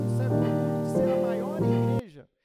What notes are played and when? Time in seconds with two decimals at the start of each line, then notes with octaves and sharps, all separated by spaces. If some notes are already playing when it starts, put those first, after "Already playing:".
Already playing: A#2 G3 D4
0.30 D#3 A#3 D4 G4
0.95 G3 D4 F4 G#4 C5
1.58 A#2 G3 A#3